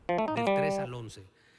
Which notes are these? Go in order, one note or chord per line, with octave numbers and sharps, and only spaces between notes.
F3
A3
D#4
A#3
G3